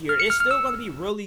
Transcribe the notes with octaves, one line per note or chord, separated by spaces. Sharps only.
F6
C#7
F6
F6
E6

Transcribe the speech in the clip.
year, it's still going to be really